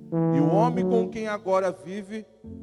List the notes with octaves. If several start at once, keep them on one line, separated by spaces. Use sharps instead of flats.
E3
F#3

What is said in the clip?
E o homem com quem agora vive